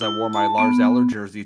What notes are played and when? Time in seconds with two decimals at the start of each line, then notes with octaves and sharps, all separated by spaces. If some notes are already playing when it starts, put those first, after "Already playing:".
0.01 E4
0.33 A5
0.58 B3